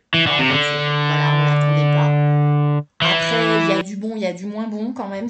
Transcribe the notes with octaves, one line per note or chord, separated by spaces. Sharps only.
E3
D3
C3
D3
E3